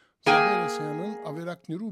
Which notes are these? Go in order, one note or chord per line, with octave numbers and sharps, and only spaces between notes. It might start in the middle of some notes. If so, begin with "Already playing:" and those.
A#3 G#4 G5 G#5